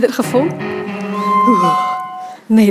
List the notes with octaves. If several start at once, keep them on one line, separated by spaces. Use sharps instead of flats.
D3 D#3 F#3
G#3 F#4 G#4
G3 G#3
C6
F#5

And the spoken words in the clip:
dat gevoel? Nee,